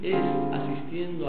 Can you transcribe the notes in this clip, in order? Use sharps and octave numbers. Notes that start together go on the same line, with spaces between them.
D3 G3 C4 F4 G#4